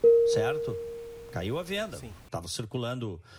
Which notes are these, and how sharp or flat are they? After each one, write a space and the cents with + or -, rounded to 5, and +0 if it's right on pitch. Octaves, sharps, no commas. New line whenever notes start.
A#4 +0